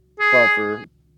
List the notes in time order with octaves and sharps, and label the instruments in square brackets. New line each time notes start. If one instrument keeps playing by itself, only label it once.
[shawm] G#4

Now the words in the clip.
12 for